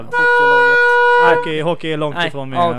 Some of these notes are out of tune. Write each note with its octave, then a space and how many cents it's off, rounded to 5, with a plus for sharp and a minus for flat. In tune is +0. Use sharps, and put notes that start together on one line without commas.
B4 -35